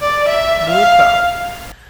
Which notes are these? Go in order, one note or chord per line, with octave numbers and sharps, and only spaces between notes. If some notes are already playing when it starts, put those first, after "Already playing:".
Already playing: D5
E5
F5